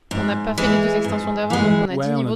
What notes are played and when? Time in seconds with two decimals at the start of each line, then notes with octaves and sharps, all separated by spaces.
0.11 G#2
0.58 E3 G#3
1.04 G#2
1.50 E3 G#3